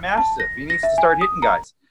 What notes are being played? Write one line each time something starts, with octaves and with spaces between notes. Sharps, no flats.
A5
A#6
A#6
E5
G#5
D#6
A#5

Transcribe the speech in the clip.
massive. He needs to start hitting guys.